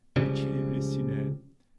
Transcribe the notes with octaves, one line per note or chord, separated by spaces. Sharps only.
C#2 C#3 F3 G3